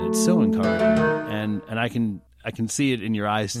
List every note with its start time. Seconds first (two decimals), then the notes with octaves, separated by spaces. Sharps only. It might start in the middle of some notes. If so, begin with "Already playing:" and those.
Already playing: F#3 A3
0.63 E3 G3
0.79 F#3 A3
0.96 D#3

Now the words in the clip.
It's so encouraging, and and I can I can see it in your eyes hmm.